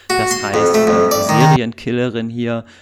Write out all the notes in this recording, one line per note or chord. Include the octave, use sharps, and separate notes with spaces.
F#4
C6
F2
A3
F2
D5
D#3
D#3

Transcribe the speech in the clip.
Das heißt, ähm, die Serienkillerin hier